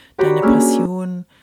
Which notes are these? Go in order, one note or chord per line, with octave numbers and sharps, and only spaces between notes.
F#4 G4 C#5 D5 A#5 B5
A#3 C#4 D4 G#4 E6 F6